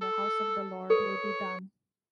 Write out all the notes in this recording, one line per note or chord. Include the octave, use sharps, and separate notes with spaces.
A4
A4 B4 C#5